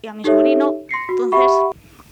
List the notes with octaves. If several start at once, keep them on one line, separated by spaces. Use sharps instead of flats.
D#4 G4 A4 C#5 E5
C6 A#6 C7 C#7
F#4
G4 E5 F#5 B5 C#6